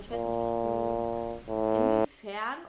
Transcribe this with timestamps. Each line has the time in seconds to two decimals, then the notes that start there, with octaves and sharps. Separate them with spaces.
0.13 A#2
1.50 A2